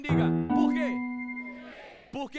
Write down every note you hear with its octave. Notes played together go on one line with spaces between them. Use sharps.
E2
B3 D4 F#5
C7